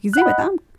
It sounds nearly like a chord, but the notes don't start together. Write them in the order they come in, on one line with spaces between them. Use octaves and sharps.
F#6 F#5 B5 D#5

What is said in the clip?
ጊዜ በጣም